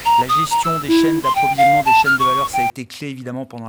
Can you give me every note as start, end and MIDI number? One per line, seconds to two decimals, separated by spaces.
0.05 0.21 82
0.29 0.45 87
0.51 0.61 82
0.64 0.81 88
0.88 1.19 64
1.23 1.34 84
1.35 1.53 79
1.57 1.80 77
1.85 2.02 81
2.06 2.16 89
2.19 2.46 85
2.53 2.68 79